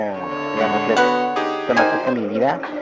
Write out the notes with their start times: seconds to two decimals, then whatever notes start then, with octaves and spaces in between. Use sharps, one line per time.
0.19 D3 C#5
0.57 A2 G#3 F#5
0.97 B3 F#4 B4 F#5 F#6
1.36 D#4 G4 G#4
1.77 D#3 C5 G#5